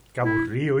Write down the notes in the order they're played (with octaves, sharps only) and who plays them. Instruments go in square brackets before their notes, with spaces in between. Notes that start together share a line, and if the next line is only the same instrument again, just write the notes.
[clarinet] E4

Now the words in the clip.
Qué aburrido,